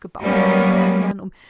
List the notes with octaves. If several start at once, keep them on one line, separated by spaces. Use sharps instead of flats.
F#3 G3 A#3 B3 C#4